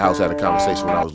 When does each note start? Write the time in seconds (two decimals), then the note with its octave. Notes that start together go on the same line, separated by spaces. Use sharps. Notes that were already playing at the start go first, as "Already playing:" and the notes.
0.03 D3
0.45 G3
0.88 G3